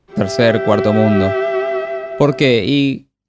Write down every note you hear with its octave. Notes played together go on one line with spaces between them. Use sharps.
G4 E5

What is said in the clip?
Tercer, cuarto mundo. ¿Por qué? Y,